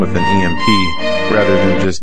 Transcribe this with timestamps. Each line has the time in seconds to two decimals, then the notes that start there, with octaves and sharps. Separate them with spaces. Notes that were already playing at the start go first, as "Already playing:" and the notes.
Already playing: G2 F3 A#3 D4
0.17 A#5
0.58 C6
0.98 G2 F3 A#3 D4 D#5
1.39 C5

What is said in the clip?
with an EMP rather than just